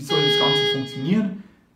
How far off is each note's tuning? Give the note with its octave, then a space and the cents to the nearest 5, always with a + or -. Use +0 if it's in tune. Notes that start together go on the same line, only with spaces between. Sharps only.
G#4 -15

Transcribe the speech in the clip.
soll das Ganze funktionieren?